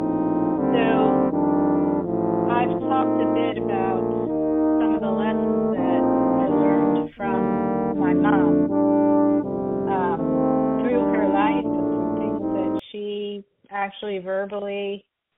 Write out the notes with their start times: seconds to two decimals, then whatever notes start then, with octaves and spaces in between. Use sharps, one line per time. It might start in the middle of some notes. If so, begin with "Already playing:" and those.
Already playing: A#1 A2 F3 C4 D#4
0.55 D#2 D3 G3 C4
1.30 F2 D#3 G3 D4
2.04 A1 A2 F3
2.77 A#2 A3 C4 D#4
3.50 A#1 A#2 A3
4.25 D#2 D#3 A#3 D#4
4.98 D#2 D#3 A3
5.72 A#1 A2 F3 C4 D#4
6.46 G1 G2 D#3 A#3 D4
7.19 D#2 D3 G3 A#3
7.93 F2 D3 A3 D4
8.67 A2 G3 D4
9.41 G1 F2 C3 G3
10.15 D#2 D#3 A3 C4
10.89 D#2 D#3 G3 D4
11.62 A#1 A2 A3 D4
12.37 A2 G3 C4 D#4